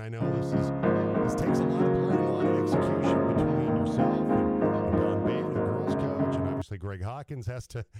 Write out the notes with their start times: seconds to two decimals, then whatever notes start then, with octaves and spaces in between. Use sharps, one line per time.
0.20 C#2 C#3 F3
0.52 C#2 C#3 F3
0.83 G#1 G#2 F3 A#3
1.14 G#1 G#2 F3 A#3
1.46 D#2 C#3 F#3 A#3
1.78 D#2 C#3 F#3 A#3
2.09 G#2 F3 A#3 D#4 F#4
2.40 G#2 F3 A#3 D#4 F#4
2.72 F#1 F#2 F3 G#3 C#4
3.04 F#1 F#2 F3 G#3 C#4
3.35 F1 D#2 D#3 A#3
3.66 F1 D#2 D#3 A#3
3.98 D#2 D#3 G#3 C4 F4
4.29 D#2 D#3 G#3 C4 F4
4.61 G#1 G#2 F3 A#3 D#4
4.92 G#1 G#2 F3 A#3 D#4
5.24 G#1 G#2 F#3 A#3
5.55 G#1 G#2 F#3 A#3
5.87 G#1 F#2 C#3
6.19 G#1 F#2 C#3